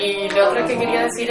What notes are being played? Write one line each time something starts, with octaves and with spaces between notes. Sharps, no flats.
D#4
F#4 C5 D#5 F#5
E3 G3 A#3 E4 E5 A5
A2 C3 F#3 A#3
D#4 E4 G4 F5